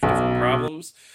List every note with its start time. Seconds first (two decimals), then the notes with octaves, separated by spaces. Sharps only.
0.03 B1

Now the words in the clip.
of different problems.